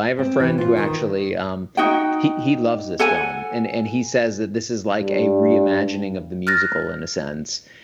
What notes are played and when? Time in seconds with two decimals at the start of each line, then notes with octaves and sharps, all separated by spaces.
0.19 C4
0.40 E3
0.58 F4
0.77 D#3
1.77 D#4 F#4 G5
2.99 A4 F#5 G#5
4.99 G2
6.47 F6 F#6 A6 A#6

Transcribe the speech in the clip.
I have a friend who actually. Um, he, he loves this film and, and he says that this is like a reimagining of the musical in a sense